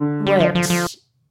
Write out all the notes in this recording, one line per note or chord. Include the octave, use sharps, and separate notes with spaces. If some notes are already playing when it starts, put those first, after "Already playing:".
Already playing: D3
G3
F3
F3
F3